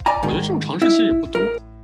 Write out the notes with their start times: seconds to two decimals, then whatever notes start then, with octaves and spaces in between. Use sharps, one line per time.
0.06 D5 G#5 A#5
0.23 G#2 D#3
0.82 E4 E5
1.35 A#4